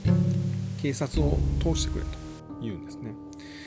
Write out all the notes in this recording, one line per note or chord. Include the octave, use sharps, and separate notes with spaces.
G#2 C#3 F3 F#3
F1 C#2